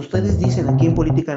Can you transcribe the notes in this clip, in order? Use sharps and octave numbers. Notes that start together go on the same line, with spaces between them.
G#2
E2
B2
C3
B2
D1
C3